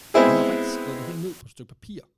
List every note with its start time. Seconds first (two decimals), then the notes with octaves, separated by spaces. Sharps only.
0.14 G#3 B3 C4 E4 G#4